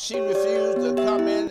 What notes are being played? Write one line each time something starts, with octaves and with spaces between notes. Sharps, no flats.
G4 C#5
G4 D5
G4 C#5
B3
G4 E5
E4